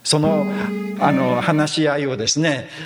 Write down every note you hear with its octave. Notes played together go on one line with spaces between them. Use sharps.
G3 A3 B3 G#4
A3
F#3 D#4 D5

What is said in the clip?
その、あの、話し合いをですね、